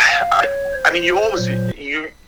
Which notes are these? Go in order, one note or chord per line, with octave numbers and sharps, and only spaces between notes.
F5
C#5
C5
A#2 F#3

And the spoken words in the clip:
I, I mean, you always you.